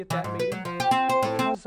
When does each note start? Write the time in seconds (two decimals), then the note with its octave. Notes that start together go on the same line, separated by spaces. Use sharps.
0.10 E3
0.24 G#2
0.39 B4
0.52 F#3
0.65 F3
0.80 G4
0.91 C4
1.09 C5
1.23 A2
1.39 C4